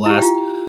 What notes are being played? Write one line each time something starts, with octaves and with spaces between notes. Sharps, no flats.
E4 F4 G4 F5 G5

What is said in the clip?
last.